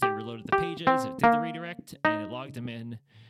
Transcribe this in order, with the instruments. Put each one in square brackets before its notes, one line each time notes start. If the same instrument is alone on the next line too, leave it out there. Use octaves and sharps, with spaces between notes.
[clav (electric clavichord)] G4
G4
C4
A#3
D#4